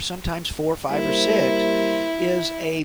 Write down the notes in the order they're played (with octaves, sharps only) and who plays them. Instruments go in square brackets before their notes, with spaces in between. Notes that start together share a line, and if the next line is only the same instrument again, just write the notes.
[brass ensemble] G3 A#3 C5 [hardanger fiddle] E4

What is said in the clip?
sometimes four, five, or six, is a